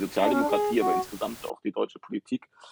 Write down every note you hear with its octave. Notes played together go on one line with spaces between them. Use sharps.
D4
C#4
D4
G#4
F#4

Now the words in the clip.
Sozialdemokratie, aber insgesamt auch die deutsche Politik